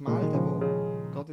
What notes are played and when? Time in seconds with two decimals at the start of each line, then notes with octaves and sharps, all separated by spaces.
0.07 A#2 C#3 G#3
0.22 D#3
0.34 C#3 F3 G#3
0.61 C#3